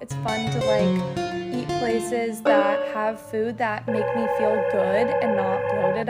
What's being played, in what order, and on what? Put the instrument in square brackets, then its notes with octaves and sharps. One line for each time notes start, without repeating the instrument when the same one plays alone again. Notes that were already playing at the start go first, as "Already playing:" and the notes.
[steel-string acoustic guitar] C#3
F#5
C#3
C5
F#3
C#3
F4
F#3
D3
F4
A3
[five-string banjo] D4 C#5
[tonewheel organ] B4 C#5 G#5 A5 C6